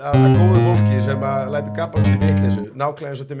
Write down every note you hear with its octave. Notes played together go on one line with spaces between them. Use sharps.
C3
G#2
A#2
G#2
G#2
G2
G2